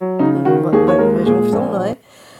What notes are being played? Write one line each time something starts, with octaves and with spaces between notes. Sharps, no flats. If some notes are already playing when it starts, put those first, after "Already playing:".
Already playing: F#3
C#3 D#4
D#3 F#4
D#2 G#4
C#5
G#3 A#4
A#2 G#4
A#1